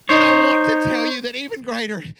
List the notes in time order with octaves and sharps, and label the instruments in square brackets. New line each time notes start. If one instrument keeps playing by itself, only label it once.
[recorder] D#4 [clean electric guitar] C5 C#5